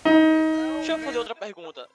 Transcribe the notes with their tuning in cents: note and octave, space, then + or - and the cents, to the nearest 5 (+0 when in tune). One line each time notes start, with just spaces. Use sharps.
D#4 +25